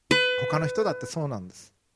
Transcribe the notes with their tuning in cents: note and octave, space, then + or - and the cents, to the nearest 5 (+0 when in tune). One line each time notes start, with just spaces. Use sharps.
B4 +25